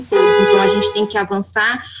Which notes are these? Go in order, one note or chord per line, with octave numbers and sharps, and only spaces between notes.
G#4 B4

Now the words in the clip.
todos. Então a gente tem que avançar